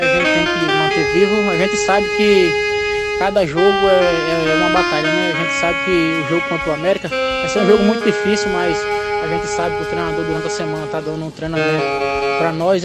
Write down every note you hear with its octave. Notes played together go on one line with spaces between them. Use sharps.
C4
C#4
D#4
F4
G4
G#4
G4
F4
D#4
F4
D#4
C#4
C4
A#3
G#3
D#3
C#3
C#3
C#3